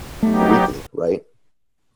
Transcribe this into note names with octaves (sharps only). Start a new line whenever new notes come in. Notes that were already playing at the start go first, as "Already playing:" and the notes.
F#3 A3 B3 D#4 G4